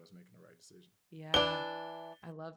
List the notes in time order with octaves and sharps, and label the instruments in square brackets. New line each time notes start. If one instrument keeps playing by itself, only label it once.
[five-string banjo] E3 D4 [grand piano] G7